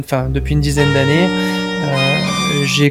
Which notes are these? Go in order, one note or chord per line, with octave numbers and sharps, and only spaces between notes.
C2
G#2 A#4
F#3 D4
F#3 C6 D#6
D6